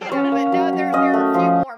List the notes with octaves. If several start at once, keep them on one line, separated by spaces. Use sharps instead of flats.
C#4 C#5
A#3
F#3
F#3
C#4 D#5
A3
F3